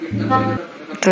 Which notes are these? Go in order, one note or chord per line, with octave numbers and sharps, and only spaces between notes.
A2 G3 D4
C4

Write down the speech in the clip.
То